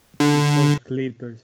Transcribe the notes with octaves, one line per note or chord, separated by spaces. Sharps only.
D3